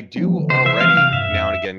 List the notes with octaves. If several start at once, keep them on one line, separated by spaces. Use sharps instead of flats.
F3
E3
D3
C3 C5
E3 E5
E3 F5
C3 F5
G2 E5
F2